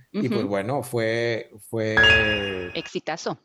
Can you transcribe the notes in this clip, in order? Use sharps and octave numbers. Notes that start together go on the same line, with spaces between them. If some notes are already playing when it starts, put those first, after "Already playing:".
G#6
F7
D#7